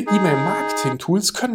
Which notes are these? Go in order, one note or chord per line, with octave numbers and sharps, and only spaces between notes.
D#4 G#4